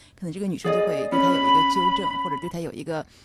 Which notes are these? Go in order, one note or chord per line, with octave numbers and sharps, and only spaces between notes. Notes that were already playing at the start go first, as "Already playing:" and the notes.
G#4 D5 D#5
C#4 B5